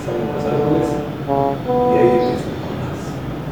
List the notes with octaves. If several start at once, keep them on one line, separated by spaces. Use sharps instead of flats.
D3
C#3
B3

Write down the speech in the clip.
Salen los árboles y ahí empiezan